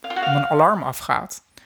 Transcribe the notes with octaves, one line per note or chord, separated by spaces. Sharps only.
F5
F4
F#4
F5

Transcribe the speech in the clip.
mijn alarm afgaat,